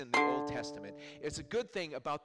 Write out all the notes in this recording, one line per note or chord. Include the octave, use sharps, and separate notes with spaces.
D3 C6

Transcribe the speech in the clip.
in the Old Testament. It's a good thing about